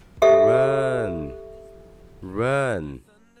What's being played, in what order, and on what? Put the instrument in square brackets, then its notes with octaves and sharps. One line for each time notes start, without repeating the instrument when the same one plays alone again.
[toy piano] G4 A4 E5